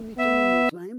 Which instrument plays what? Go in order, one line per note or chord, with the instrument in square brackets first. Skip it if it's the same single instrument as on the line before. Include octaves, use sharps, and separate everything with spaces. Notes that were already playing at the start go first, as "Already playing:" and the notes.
[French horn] B3 [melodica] E5